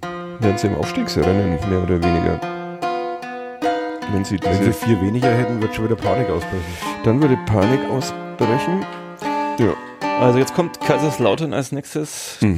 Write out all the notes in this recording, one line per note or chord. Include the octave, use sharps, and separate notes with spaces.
F3
B3 F4
F3
B3 F4
F3
B3 F4
F3
B3 F4
B3
D#4 B4 F5
B3
D#4 B4 F5
B3
D#4 B4 F5
B3
D#4 B4 F5
F3
G#3 D4
F3
G#3 D4
F3
G#3 D4
F3
G#3 D4
B2
G3 D4
B2
G3 D4
B2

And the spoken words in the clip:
wären sie im Aufstiegsrennen, mehr oder weniger. Wenn sie Wenn diese, sie vier weniger hätten, wird schon wieder Panik ausbrechen. dann würde Panik ausbrechen. Ja. Also jetzt kommt Kaiserslautern als nächstes, Mhm.